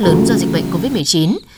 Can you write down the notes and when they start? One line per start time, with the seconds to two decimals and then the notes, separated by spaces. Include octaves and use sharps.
0.03 A1 C#3 F#3 F4 A4 A#5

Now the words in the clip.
lớn do dịch bệnh COVID-19.